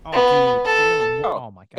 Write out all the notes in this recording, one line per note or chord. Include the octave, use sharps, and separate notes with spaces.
B3
A4